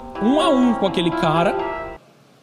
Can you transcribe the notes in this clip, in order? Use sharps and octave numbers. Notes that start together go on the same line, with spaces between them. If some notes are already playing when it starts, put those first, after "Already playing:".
Already playing: C3
E3 G4
C#4 E4
A#3 C4
F3 E4
E4 F4
F3 G4
A#3 E5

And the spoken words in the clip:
um a um com aquele cara